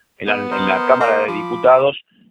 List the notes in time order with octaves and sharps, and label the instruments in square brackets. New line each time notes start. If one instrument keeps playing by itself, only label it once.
[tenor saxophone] B3
[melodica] A#4 C5 D#5
[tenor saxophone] A#3
[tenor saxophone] F3 [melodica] B5 D6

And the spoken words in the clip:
en la, en la Cámara de Diputados,